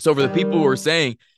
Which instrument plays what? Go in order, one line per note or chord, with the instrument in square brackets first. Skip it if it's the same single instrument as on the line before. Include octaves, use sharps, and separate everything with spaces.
[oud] D#3 G3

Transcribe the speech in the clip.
So, for the people who are saying,